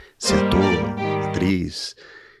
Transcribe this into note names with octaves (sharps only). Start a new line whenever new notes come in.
G#2 G3 A#3 C5 D#5
A#4 D5
G#2 D#3 G3 G4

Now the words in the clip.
ser ator, atriz,